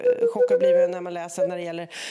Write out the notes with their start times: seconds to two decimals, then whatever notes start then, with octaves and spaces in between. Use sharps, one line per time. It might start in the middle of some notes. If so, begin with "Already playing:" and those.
0.04 B4
0.21 A#4
0.39 B4
0.50 B4
0.61 C5
1.39 C#5